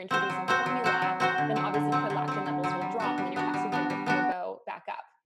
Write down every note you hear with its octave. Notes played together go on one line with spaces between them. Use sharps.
C4 F#4 C5
F#3
C4 F#4 C5
F#3
C4 F#4 C5
F#3
C4 F#4 C5
D3
F#3 C4
D3
F#3 C4
D3
F#3 C4
D3
F#3 C4
G3
B3 D4 F#4
G3
B3 D4 F#4
G3
B3 D4 F#4
G3
B3 D4 F#4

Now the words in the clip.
introducing formula, then obviously prolactin levels will drop and then your estrogen will, will go back up,